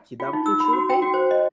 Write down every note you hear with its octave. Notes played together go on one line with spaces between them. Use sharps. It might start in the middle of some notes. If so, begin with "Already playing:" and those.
F4
D#4
E6
B5
F#4
G5
F#4
C5
D#5